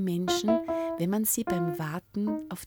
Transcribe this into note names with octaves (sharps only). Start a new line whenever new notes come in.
F4
E4
E4
F4
D#4